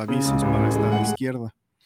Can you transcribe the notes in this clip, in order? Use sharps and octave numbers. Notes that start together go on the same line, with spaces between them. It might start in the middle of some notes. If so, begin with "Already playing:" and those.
C#3
C#2
A1
A2
G#3
F#5